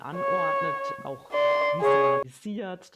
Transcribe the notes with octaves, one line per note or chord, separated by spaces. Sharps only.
C#5
D5 C6
G#4 C#5